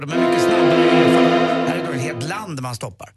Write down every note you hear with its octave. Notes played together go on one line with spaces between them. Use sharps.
E3 C4 E4 F4 A4 D#5